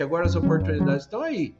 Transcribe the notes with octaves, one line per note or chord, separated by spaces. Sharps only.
F#2
D#3 F#3 C#4
F#2
D#3 F#3 C#4